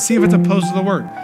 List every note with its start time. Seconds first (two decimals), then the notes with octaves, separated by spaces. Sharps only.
0.10 B4
0.18 F4
0.25 F3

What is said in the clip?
See if it's opposed to the word.